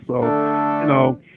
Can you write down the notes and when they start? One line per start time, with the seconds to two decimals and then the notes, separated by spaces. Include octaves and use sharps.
0.22 D3 A3 D4 A4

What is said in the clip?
So, you know,